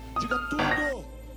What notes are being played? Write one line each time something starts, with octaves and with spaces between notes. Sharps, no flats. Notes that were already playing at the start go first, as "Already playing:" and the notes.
D#6
F6
G1
A#6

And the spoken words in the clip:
Diga tudo